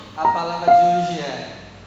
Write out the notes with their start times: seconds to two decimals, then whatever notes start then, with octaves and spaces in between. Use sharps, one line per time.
0.25 A#5
0.67 F5